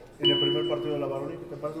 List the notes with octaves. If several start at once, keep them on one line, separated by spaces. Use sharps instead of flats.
F4 F#7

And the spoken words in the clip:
en el primer partido de la Barónica, ¿te parece?